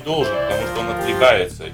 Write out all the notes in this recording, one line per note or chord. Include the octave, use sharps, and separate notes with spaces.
E3 E4 C5
D5
C5
F3 F4 A#4
G4